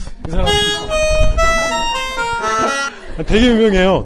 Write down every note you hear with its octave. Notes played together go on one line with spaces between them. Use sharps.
G#4
D#5
E5
A#5
C5
A#4
A3
C#4